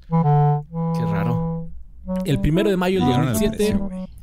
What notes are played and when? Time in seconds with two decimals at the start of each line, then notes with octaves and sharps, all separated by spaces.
0.12 E3
0.24 D3
0.70 E3
2.06 F#3
2.30 G3
2.51 E4
2.98 B3
3.29 A3
3.59 G3
3.79 G3
3.89 F#3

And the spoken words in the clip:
Qué raro. El primero de mayo del Llegaron al 2007... precio, güey.